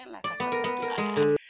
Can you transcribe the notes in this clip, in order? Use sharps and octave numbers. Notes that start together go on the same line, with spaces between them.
D5
B3
A#4
B3
A#4
G#3
D3